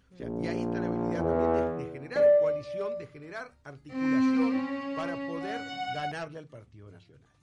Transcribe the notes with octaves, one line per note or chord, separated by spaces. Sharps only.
A#1
E2
D5
C4
C#4
F#5